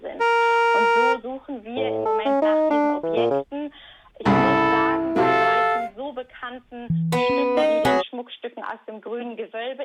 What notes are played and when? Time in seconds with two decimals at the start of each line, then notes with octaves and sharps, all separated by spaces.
0.20 A#4
1.76 A2
2.05 A4
2.25 C#4
2.42 D#4
2.70 D4
3.03 E3
3.16 A#2
3.30 C#3
4.25 C2 G2 C#3 E4 A4 B5
5.16 C3 F#3 A4 F5
6.90 E3
7.12 B3
7.29 C#4
7.57 D#4
7.85 F#3 B3 C4 G#4